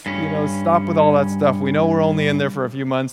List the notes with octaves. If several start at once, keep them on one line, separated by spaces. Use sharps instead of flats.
G2 C#4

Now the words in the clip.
you know, stop with all that stuff. We know we're only in there for a few months.